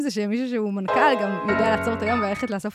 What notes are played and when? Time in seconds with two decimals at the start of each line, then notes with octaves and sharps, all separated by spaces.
0.88 G#4 B4 C5 D#5 E5 G#5
1.48 F#1 B4 E5 F6 A#6 C#7
2.06 D#6 A6 C#7